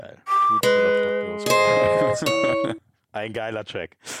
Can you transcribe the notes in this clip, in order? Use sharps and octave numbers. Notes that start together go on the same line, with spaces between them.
D6
G#3 B4
G#4 C5 D#5
E4 C#5